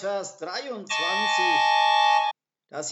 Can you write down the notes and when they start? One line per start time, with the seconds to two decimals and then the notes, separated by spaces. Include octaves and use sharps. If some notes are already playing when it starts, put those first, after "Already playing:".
0.90 D#5 G#5 A5 C#6 D6